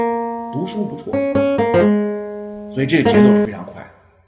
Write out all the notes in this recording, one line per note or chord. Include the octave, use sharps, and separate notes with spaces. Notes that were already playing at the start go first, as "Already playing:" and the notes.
Already playing: A#3
C#4
C#4
A#3
F3
G#3
A#3
G#3